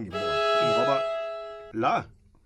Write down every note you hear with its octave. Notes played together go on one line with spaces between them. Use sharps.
G#4 E5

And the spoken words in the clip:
ngimbona Yeah. ngoba la